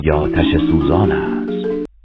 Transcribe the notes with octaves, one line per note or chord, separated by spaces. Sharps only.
E3 F#4
E4
A3 C#4 D#4
D4
E3 D#4
E4
A3 C#4 F4
F#4
F#3 G4
A#3 D4
F#3 G#4
A4
D4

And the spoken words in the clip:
یا تش سوزان است.